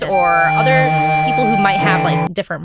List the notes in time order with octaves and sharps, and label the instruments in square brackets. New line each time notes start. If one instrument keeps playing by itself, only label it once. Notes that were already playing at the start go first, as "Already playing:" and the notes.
[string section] D#3 [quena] G5
[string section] D3 E3